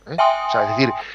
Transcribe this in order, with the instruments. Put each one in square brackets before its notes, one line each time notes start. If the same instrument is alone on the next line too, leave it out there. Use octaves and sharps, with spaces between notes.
[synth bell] E5 G5 G#5 C6 D#6